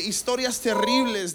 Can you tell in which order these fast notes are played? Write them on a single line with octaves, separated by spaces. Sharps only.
C5 A#5 B5 D5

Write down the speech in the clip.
historias terribles,